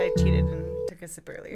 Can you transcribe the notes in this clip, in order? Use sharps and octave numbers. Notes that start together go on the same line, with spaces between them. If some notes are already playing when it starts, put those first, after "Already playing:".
Already playing: A4 B4
D#2 C#3 F3